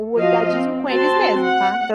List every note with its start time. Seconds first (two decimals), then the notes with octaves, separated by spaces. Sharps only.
0.17 F3 F#4 D#5 F5
0.55 C4
0.89 C4 F#4 A5 C6
1.42 F#5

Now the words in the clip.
o idadismo com eles mesmos, tá? Então,